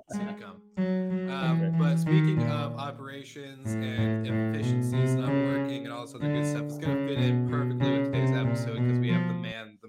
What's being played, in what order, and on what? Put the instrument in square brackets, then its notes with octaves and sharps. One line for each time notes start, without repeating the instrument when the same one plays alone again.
[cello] G#3
F#3
F#3
E3
E3
D#3
A#2
A2
A2
A2
B2
C3
C#3
D3
C#3
B2
B2
C#3
C3
A#2
B2
F3